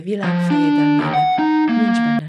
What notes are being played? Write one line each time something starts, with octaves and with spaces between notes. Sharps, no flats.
F3
D4
D#2
F#5
D#4
A#3